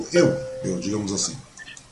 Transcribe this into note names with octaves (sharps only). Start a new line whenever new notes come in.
C5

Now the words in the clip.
Eu, eu digamos assim.